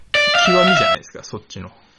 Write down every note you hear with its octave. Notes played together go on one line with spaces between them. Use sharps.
D5
F5
E5
F5
E5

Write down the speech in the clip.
う、極みじゃないですか、そっちの。